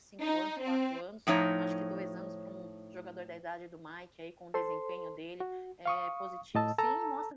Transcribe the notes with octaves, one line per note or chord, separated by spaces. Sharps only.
D#4
C4
A2 F3 D#4 C#5
A4 C5 C6
F#4
F5 C#6 D#6
A2 D#5 A5 E6
A4 A5 A#5 E6